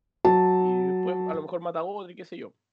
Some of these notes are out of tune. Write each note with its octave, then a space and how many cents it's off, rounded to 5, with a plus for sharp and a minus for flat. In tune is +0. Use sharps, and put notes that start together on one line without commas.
F#3 +0 A5 +0